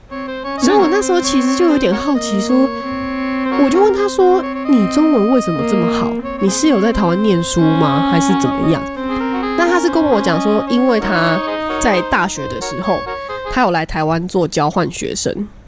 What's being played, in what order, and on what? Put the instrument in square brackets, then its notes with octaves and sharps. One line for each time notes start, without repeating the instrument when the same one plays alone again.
[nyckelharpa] C4 [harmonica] C#5
[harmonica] C5
[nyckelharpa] C#4 [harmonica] C#5
[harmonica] D#5
C#5
[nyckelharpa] C4 [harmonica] F#4 A#4 C#5
[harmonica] C5
C#5
C#5
C#5
G#4 C5
F#4 A#4 C#5
[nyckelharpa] A#3 [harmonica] D#5
[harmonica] C#5
[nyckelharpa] C4
[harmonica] C5
F#4 A#4 C#5
C#4 F#4 A#4
G#4 C5
[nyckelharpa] C4 [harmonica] C5
[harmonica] C#5
C#5
D#5
[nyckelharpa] A#3
[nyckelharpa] C4 [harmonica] C#5
[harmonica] C#5
G#4 C5
C#5
C5
[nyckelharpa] C#4
[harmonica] F#4 A#4 C#5
D#5
C#5
D#5
C#5
[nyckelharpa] C4 [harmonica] C5
[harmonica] G#4
A#4
F#4
G#4
[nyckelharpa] C#4 [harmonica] A#4
[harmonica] C5
G#4 C5
D#5
C#5
[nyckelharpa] D#4 [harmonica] F#4 A#4 C#5
[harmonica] C#5
C#5
G#4 C5 D#5
F#4 A#4 C#5
G#4 C5
C5
F#4 A#4 C#5
C#5
F#4 A#4 C#5
G#4 C5
G#4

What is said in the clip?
所以我那时候其实就有点好奇，说，我就问他说：“你中文为什么这么好？你是有在台湾念书吗？还是怎么样？”那他是跟我讲说，因为他。在大学的时候，他有来台湾做交换学生，